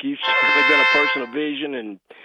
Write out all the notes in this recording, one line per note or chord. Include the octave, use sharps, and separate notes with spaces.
F#4 A4 C5 A5